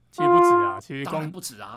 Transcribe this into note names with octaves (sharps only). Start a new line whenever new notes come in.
F4